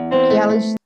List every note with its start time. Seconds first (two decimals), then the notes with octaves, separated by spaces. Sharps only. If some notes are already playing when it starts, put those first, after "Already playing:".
Already playing: E2
0.11 E3 C4
0.30 A3
0.49 A3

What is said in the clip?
e que elas